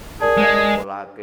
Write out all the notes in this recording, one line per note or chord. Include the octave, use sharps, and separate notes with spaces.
G#4 A#4 D5 A5
G#3